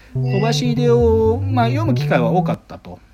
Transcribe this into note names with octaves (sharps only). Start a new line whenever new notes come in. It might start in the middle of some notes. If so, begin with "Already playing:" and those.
C3
D3
D3
D3
C3
E2
F#2
F#2
G2
A2
B2
A2
B2
D3
E3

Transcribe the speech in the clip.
小林秀夫を、まあ、読む機会は多かったと。